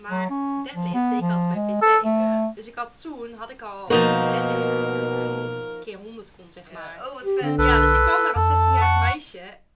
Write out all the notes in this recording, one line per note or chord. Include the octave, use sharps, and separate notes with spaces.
F#3
C#4
F3
B3
F3
G#3
A4
A3
B2 F3 A#3 D#4 F#4 A#4
G4
D3 C4
B1 A4 B4
F2 A4 A5
F#5 C#6